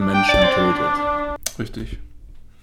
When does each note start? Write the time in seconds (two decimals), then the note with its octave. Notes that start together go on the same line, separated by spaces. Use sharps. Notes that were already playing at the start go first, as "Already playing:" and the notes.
Already playing: D4
0.14 G5
0.29 D5
0.43 C4 D4